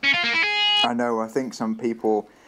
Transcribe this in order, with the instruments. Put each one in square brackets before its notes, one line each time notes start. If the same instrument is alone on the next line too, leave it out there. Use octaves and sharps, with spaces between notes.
[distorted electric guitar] C#4
F4
A#3
E4
G#4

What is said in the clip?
I know. I think some people